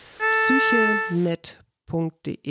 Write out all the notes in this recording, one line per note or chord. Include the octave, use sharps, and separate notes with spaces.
A4